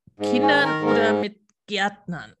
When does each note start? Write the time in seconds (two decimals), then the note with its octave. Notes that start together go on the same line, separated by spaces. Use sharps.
0.20 G#2
0.42 C#4
0.50 D#3
0.64 A#4
0.80 G#2
0.87 A#4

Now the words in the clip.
Kindern oder mit Gärtnern.